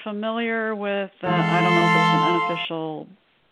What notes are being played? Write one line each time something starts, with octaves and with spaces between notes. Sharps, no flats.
E3 G#3 A4 F5 C6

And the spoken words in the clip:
familiar with. Uh, I don't know if it was an unofficial